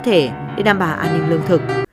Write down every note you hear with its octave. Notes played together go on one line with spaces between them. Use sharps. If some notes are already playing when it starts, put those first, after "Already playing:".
Already playing: C#2 F#4
C#2
D2
D2
G2
G2
D2 G4
D2
B2
E4
G4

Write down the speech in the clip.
thể để đảm bảo an ninh lương thực,